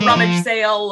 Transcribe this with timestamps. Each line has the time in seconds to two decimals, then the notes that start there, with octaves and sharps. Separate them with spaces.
0.01 G#3
0.08 D#4
0.16 F3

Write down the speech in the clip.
rummage sale